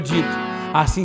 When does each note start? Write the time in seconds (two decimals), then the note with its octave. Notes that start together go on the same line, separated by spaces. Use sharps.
0.11 A2 F#3 A3 B3